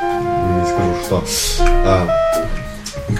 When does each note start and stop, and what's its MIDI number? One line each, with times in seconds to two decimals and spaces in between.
0.02 1.18 65
1.59 1.95 65
2.08 2.43 76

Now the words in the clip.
Не скажу что. А,